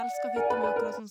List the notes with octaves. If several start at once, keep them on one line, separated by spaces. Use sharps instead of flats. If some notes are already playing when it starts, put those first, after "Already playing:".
Already playing: F#5
D5
A#4 G#5
B4
B4 D5
A#4